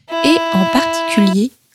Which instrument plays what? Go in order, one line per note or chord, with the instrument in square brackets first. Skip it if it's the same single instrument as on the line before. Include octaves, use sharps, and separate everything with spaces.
[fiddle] E4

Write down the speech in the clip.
et en particulier